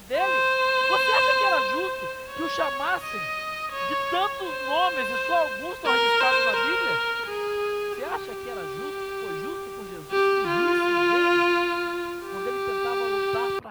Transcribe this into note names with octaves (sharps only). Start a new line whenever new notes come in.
C5
C#5
D#5
C#5
C5
A#4
C5
A#4
G#4
G4
G4
F4
G4